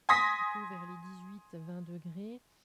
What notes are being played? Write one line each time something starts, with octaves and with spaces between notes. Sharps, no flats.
G#5 C6 D#6 A#6 B6